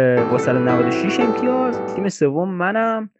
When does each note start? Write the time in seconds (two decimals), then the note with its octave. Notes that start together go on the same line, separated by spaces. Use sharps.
0.17 A1 A2 G3 C4 A4
0.38 A4
0.43 B4
0.55 B4
0.68 A1 A2 G3 C4 E4
0.81 F#4
0.94 F#4
1.07 F#4
1.20 B1 A2 G3 B3 A4
1.72 B1 A2 G3 B3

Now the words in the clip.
با 196 امتیاز. تیم سوم منم.